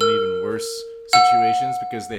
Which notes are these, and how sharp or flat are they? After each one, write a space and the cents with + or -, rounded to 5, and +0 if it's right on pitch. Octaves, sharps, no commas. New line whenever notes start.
A#4 -20 E6 +20
F#5 -25 E6 +20